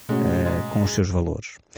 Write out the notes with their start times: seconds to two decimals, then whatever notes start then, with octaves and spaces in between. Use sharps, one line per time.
0.09 G#2 B2 G#3 A3 C#4 F#4
0.45 G#2 G#3
0.82 G#3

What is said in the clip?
uh, com os seus valores.